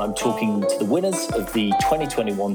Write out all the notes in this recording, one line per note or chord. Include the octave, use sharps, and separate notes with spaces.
A3
C#5
E4
F5
G4
B3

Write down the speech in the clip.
I'm talking to the winners of the 2021